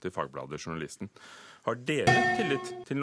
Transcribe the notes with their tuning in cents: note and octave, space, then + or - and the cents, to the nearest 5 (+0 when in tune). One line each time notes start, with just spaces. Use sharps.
F#4 -35